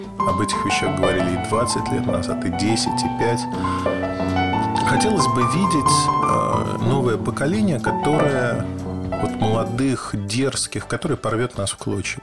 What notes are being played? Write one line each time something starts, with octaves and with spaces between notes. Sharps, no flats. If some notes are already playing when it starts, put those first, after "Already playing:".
Already playing: G3
G3 C6
A3 C6
F#5
D3 E5
D5
A2 E5
F#5
A2 C6
A5
B2 F#5
D5
B2
E5
B2 F#5
G5
B2 A5
G5
B3 A5
A5
F#2
C6
F#2 D5
E5
F#2 E5
F#5
A2 A5
A5
B3
G5
C3 C6
D6
C3
C6
D3 C6
C6
A3 D6
C6
A2 B5
F#3
A2
A2
F#3 A5
F#5
E5
C3 D5
E5
F#2
F#2
E5
B3 F#5
G5
F#3